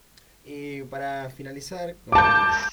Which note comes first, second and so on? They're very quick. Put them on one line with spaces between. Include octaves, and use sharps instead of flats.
D6 A5 G6